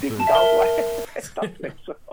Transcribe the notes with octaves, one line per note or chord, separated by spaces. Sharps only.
A5
E5
A#4